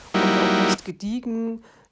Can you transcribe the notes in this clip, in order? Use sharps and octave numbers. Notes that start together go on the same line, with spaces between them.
F#3 G3 A#3 D#4 E4